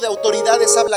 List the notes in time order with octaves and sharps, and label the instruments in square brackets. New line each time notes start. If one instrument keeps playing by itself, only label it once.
[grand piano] D#5
C#5
[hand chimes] G#4 [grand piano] A#4
[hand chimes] G#4 [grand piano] A#4
[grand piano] C#5
A#4